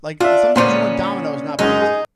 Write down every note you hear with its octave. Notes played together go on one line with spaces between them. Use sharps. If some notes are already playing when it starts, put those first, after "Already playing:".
D4 F4 E5
A#2 D3 B3 C#4 C5 D5
F#2 G#3 C#4 D#4
G#4